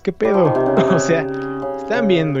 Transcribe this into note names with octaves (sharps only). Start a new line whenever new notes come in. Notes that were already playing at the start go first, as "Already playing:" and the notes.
G3
F3
D#3
C3
C#3
C3
C#3
C#3
C#3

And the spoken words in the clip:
¿Qué pedo? O sea, están viendo